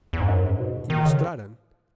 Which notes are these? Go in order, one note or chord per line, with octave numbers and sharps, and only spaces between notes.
E2
G#2
F#2
G#2
B2
D#3
C#3